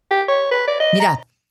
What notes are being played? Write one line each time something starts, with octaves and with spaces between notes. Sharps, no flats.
G4
C#5
B4
D5
D#5
A#5